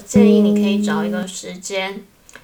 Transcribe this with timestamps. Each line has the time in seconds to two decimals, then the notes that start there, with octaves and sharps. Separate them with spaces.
0.16 G#3